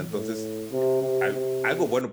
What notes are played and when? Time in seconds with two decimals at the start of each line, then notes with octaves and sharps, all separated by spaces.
0.11 A2
0.72 C3
1.02 C3
1.33 C3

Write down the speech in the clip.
Entonces, eh, al- algo bueno